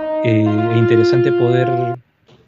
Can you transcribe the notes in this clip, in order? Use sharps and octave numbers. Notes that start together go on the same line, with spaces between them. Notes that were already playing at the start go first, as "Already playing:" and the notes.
Already playing: D#4
F4
F4
F4
F4
F4